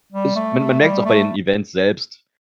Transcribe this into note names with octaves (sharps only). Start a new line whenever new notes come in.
G3
A3
A3
G3
A3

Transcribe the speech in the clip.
es, man man merkt es auch bei den Events selbst.